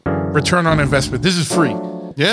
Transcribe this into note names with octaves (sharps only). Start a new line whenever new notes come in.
F#2 D3 E3 D4 G#4 F5
G#1 D2
F3 F#3 A3 D4